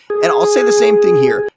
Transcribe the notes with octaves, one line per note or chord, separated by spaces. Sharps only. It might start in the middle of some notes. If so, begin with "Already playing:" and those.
G#4